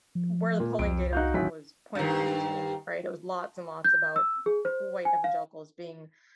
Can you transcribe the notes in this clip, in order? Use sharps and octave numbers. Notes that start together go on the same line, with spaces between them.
F3
A#2
C2 F2 D7
D#4 F#4 F5 F#6 G6
A1 D#2 F#3 B6
G2 D#3
G6
E6
G#4
C5
G#5
F5